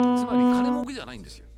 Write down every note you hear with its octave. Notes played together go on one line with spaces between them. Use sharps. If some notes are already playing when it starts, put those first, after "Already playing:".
Already playing: B3
B3